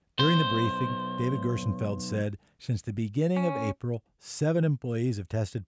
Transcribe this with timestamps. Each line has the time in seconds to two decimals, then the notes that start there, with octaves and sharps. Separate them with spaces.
0.19 B1 C5
3.37 C#4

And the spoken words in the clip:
During the briefing, David Gerstenfeld said since the beginning of April, seven employees have tested